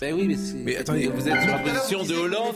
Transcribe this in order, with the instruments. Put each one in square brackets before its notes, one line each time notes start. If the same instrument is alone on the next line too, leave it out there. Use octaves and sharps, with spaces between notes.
[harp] G3 E4
B3
C3 D4
[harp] G4 [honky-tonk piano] G5 F#6 C7